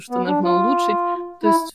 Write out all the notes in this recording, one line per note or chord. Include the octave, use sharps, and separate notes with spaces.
B3
D4
F4
E4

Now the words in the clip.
что нужно улучшить. То есть